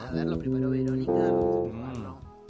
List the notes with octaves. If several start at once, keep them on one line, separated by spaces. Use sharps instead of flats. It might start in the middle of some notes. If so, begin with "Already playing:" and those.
E2
C3
C2 F2